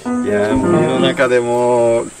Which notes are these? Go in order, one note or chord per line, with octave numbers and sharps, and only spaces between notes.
B3
G#3
C3
F3
D#3
F3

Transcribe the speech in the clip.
え。いや森の中でも